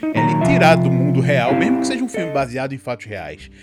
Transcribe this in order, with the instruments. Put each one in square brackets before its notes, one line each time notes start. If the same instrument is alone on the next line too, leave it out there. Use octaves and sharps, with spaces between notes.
[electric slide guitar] D#4
A#2 D#3 F#3 A#5
C3 F3 F4 E5
C4 E4 G4 F5
A4 D#5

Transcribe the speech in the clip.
É ele tirar do mundo real, mesmo que seja um filme baseado em fatos reais,